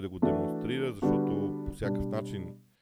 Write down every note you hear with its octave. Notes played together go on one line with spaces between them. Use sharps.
E3 A3 D4 F#4
D3 G3 B3 D4 F#4
B2 G3 D4